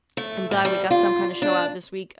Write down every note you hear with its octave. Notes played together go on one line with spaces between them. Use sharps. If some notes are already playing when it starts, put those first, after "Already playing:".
A3
A2
G3
F4
D4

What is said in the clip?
I'm glad we got some kind of show out this week.